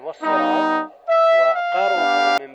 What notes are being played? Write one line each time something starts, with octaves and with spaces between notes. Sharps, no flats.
G3 B3 D#4
E5
F5
B3 D4 G4